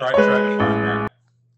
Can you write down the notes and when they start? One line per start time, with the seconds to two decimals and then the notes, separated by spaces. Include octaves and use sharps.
0.14 C#5
0.17 G#3 B4
0.60 A1